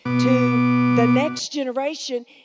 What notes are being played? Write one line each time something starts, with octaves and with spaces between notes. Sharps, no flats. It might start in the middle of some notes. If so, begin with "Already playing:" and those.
B2 B3 D6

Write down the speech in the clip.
to the next generation.